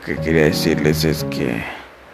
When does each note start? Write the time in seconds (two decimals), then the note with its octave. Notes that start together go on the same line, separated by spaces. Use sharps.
0.17 D#2 C#5
0.50 D#3 F#3 A#3 C#4
0.84 D#2
1.17 C#3 G#3 C#4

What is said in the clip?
que quería decirles es que